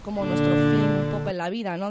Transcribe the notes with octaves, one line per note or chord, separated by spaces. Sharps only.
A#2 D3 D4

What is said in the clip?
como nuestro fin un poco en la vida, ¿no?